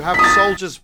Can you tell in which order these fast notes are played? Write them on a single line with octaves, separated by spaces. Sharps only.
B6 D#6 A6